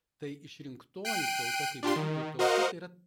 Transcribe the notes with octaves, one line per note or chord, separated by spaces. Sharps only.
G5 F#6 C7 D7 D#7
D4 F4 G4 C6
D#3
F#4 A#4 C5 D#5 F5 F#5